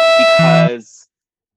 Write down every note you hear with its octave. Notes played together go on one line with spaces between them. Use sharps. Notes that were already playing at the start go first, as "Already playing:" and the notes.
Already playing: E5
E3